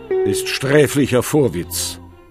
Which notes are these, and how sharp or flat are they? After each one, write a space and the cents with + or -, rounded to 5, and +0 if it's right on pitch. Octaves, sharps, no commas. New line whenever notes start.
F#4 +30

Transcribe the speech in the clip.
ist sträflicher Vorwitz.